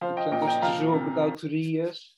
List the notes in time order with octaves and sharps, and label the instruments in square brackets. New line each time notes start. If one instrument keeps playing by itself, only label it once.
[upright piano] F3 C5 F5
D#5 G5
A#2 D#5 G5
A#5
D#5 G5
F3 F5 A#5
C3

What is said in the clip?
E, portanto, este jogo de autorias